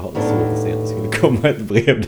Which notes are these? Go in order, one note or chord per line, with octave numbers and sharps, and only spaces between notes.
D#2 A2 B3 D4